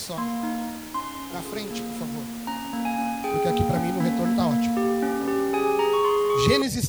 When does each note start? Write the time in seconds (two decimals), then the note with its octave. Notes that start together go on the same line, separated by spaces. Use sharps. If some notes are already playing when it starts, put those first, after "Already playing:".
0.18 A#3 C6
0.43 D#4
0.69 D#4
0.94 C#4 C6
1.20 C#4
1.45 G#4
1.71 A#3
1.96 A#3
2.22 A#3
2.47 C#4 A#5
2.73 A#3
2.85 G#5
2.98 C#4
3.24 G#4 G5
3.49 A#3
3.75 C#4
4.00 A#3
4.25 A#3
4.51 A#3
4.77 G4
5.02 C#4
5.28 G4
5.53 G#4 G#5
5.79 G#4 A#5
5.94 C#6
6.04 G#4 C6
6.30 G#4 C#6